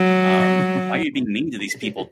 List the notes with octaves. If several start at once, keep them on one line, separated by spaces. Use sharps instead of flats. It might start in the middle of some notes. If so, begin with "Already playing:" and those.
Already playing: F#3